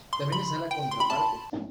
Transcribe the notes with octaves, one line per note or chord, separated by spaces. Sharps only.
C6
B5
G5
C6
B5
A5